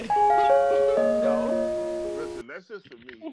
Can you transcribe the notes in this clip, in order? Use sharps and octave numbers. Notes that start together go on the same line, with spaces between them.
G#5
G#4
F5
G#4
C#5
G#4 C#5
A#3 D#5
A#3 C#5
F4 D#5
F4
G#4